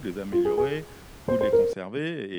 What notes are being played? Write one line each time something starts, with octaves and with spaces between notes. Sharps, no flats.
F4
G#4
G#4
C5
C5
A#4